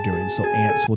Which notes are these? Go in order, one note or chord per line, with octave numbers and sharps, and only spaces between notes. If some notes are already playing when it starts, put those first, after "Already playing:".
Already playing: G#4 A5
G#4
G#4 G#5
A4